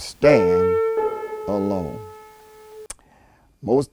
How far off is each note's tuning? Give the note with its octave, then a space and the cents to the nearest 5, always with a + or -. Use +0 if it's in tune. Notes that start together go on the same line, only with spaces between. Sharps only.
A4 +30
A4 -35